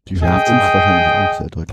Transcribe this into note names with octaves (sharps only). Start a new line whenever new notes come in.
G#4 D#5 G5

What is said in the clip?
Die Schlafzimmer. uns wahrscheinlich auch sehr deutlich.